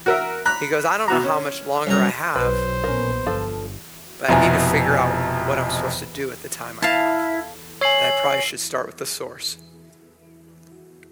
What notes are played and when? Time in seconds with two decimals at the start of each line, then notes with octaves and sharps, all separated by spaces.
0.06 F#4 A#4 E5
0.46 A#5 B5 F#6
1.08 B2 F#4 A#5
1.24 C#4
1.87 C2 F#2 A#5
2.35 B1 F#3 B4 C5
2.84 A#1 B3 C#4 A#4
3.27 G1 F3 A4
4.29 F1 F2 B2 E4 G#5 A#5
6.82 E4 F5 A5
7.81 C#5 G#5 E6 C7 F#7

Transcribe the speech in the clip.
he goes, I don't know how much longer I have, but I need to figure out what I'm supposed to do at the time I have. And I probably should start with the source.